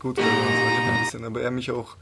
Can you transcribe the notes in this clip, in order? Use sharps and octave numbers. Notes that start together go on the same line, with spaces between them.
A#2 A#3 D#4 F#4 G4 A#5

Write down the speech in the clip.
gut werde und so. Ich habe ja. ein bisschen, aber er mich auch.